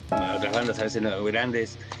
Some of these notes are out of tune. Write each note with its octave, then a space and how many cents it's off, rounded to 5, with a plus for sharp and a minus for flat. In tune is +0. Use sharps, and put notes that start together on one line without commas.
C#4 +0 E5 +0 G#5 +40